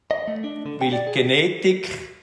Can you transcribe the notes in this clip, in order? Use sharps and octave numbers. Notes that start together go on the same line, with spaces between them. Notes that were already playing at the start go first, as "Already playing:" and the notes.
D#5
A3
D4
D3
G5
D5
G#4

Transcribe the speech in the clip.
Weil die Genetik